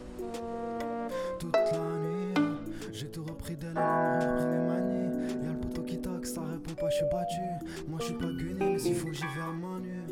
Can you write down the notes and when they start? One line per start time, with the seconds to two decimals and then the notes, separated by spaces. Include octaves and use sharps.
0.21 A#3
1.11 C5
1.54 G#4 E5
2.36 D4
3.76 B2 E3 A3 G5
6.78 D5
7.12 F5
7.99 A#3 D6
8.20 F2 F#6
8.61 D#2 G3 G5 D#6
8.81 C2 A2 F3
9.06 B6
9.21 G5 A5 B5 C#6 D6 G#6